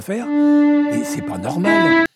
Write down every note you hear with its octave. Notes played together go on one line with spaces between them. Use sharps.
D4
E4